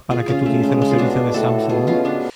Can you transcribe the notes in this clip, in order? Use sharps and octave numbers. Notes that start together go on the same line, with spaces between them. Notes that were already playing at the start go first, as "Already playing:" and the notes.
F4 G#4
C#3 C#4 F4
A3
C#3 G#3
G#3
F4
B2 D4 F#4
A2 F#4 A4
B2 F4 G#4
C#4 F4
B3 D4